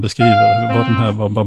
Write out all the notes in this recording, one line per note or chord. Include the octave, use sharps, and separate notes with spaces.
F5
C4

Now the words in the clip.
beskriver vad de här vad